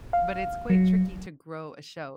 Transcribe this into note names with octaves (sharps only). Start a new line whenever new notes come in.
F5
F#3